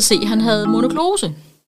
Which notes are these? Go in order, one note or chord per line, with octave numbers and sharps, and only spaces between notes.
G#3 C#4 E4
E3
G#3 C#4 E4